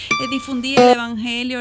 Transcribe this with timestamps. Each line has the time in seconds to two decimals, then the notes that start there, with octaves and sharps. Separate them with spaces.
0.11 D6
0.77 B3